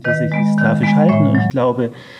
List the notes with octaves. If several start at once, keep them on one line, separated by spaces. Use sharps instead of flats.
D#3 B4 D#5
G#3 B3
D#3
G#3 B3
A2 C#5 E5
F#3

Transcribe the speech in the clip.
die sie sich sklavisch halten. Und ich glaube,